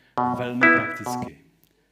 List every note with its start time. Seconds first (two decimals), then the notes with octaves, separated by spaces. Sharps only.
0.18 B2
0.61 B3 E4
1.06 B2